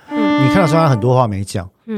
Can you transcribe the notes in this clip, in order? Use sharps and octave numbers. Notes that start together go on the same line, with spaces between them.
D4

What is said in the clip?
嗯。你看得出来他很多话没讲，嗯。